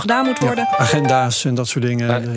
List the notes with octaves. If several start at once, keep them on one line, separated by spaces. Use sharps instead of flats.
E5
D4
C5
G4
D5
A#4
G5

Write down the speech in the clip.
gedaan moet worden. Ja, agenda's en dat soort dingen.